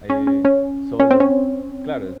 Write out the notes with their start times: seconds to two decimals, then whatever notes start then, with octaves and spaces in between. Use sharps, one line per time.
0.10 C#4
0.27 C#4
0.45 C#4
1.00 C#4
1.11 C4
1.20 C#4